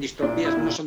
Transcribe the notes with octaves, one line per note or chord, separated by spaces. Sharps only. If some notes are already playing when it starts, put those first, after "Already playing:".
A#2 D4
E4
A#2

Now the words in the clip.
distropías, no son